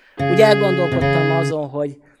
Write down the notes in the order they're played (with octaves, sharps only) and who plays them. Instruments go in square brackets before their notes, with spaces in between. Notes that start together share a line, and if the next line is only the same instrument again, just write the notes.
[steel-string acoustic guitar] C#3 [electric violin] G#4
[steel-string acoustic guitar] C3
[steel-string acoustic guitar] C#3 [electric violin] G#4